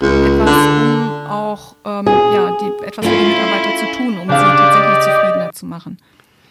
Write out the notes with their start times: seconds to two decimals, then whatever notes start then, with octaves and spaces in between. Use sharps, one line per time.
0.02 C#2
0.46 D3
2.07 G#4
3.02 A3 C#4 E4 F4
4.29 C#3 D4 G4 D5 F5
4.72 D#5